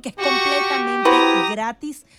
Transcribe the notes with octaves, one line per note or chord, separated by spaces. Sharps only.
F#4 G4 C#6
C4 E4 F#4 B4 A#5 D#6